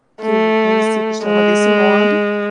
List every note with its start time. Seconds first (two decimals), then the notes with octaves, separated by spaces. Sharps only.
0.22 A3
1.24 G#3